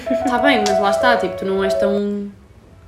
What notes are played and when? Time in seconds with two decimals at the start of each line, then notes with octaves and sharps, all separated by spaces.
0.06 E5
0.22 F#5
0.38 E5
0.54 F#5
0.69 E5
0.85 E5
1.01 C#5
1.64 E5
1.75 C#5